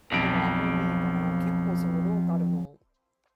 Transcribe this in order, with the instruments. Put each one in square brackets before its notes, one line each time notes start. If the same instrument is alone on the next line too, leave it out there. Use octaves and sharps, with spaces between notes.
[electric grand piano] B1 D7 [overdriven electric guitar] F2